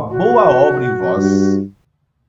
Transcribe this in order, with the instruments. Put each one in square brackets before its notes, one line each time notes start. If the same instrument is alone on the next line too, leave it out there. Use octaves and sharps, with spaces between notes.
[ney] F#4
[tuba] G2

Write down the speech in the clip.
boa obra em vós